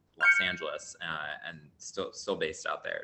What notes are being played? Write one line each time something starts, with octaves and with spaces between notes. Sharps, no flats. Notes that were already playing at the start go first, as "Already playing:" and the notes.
F6 G6 C#7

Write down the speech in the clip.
Los Angeles uh, and still still based out there.